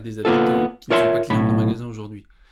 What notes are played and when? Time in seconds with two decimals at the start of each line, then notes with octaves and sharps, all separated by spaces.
0.25 A#3 B3 F4 A4
0.90 F4 A#4 C#5 E5 A5 C6
1.30 B1 A2 B5